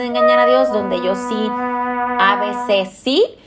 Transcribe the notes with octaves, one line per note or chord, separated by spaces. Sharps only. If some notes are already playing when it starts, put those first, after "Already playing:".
D#5
B3